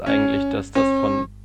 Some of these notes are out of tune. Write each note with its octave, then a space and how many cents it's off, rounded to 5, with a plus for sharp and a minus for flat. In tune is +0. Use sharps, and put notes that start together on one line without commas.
C#4 +5
C#4 -45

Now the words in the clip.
eigentlich, dass das von